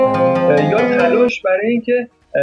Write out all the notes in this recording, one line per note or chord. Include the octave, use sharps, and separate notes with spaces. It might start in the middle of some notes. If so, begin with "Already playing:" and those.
Already playing: G#3 C4
F3
F3
G#3
B3
E4